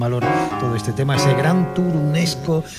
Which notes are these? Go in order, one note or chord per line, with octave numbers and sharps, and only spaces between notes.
E3 A#3 C4 C#4 D#4 F#4
G#2 G4
C#3 F3 F#3 C#5